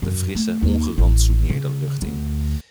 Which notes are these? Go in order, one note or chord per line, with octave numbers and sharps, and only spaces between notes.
F#2
A3
D#2
A1
C#3
D2